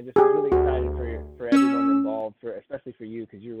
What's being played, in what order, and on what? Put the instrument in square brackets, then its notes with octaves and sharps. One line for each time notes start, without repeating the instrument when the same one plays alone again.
[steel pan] G4 G#4
[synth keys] D2 [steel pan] F#4
[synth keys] C#4 E6